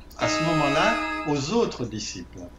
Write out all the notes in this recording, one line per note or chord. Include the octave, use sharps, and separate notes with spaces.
D#4 G#4 D#6 E6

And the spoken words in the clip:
à ce moment-là aux autres disciples.